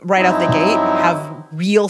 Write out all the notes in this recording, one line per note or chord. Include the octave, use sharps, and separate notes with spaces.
G2 F3 F#3 C4 D#4 E4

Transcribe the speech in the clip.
right out the gate have real